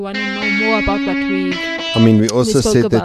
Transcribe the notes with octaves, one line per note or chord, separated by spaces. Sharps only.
C4
C#4
E4
E4